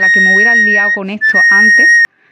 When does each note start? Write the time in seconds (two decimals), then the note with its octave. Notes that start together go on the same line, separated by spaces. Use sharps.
0.01 A#6
1.22 A6
1.34 A#6